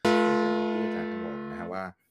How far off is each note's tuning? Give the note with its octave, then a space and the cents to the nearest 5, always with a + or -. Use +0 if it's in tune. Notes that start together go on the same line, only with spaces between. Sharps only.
A3 -25 F4 +0 B4 -45